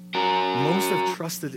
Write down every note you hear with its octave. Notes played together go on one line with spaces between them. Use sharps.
F#4 A#4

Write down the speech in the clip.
Most have trusted